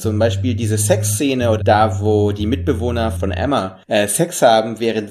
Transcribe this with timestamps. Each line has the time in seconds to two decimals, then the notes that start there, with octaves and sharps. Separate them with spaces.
0.04 G2
0.62 G#2
1.41 G2
1.60 G2
1.80 G2
2.39 F2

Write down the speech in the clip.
Zum Beispiel diese Sexszene oder da, wo die Mitbewohner von Emma äh, Sex haben, während